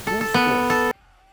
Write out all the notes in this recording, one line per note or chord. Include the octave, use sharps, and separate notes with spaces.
A4
A4
B3
A4